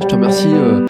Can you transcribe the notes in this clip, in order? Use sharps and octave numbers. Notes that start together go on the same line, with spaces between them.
G3
G3
B3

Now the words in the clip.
Je te remercie